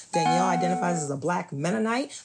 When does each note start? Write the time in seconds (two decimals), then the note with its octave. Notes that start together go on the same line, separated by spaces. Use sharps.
0.14 G#5
0.26 B3 F#5
0.60 A4